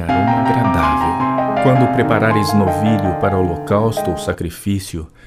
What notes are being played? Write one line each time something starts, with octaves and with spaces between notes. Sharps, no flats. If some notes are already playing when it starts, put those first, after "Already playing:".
C3 F5 G#5
G5 A#5
C3
G5 A#5
C3 A#5 D6
D6
G#5 C6
C3
G5 A#5
C3 G#5 C6
D#5 G5
G#3
D5 F5
C3 F5 G#5
D#3
D3 G#5 C6
F5 G#5
D3
D#5 G5
D3 D5 F5
D#5 G5
D3
F5 G#5
D3
G#3
G#3 D#5 G5